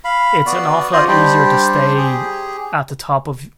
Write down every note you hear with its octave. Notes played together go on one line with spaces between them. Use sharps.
F5 B5
B3 F#4 D5
F4 C5 D5 D#5
G3 D4 G4 C5
G4 G#4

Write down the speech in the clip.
it's an awful lot easier to stay at the top of.